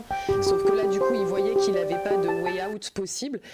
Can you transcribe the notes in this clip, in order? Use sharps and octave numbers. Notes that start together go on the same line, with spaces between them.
G5
G4
G4
G4
G4
C5
G4
G4
G4
D5
G5
G4
A5
A5